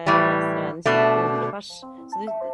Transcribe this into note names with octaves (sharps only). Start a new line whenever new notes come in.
A2 E3 G3
B2 A3 D4